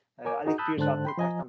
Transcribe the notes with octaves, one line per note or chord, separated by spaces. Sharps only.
A#4 C#5 G#5 D6
D#4 F#4 G#4
A5 B5 D#6 E6 F#6 G6
G#2 D3 C5 A5 F#6
G5 B5 C6
F3 D#5 G#5 A#5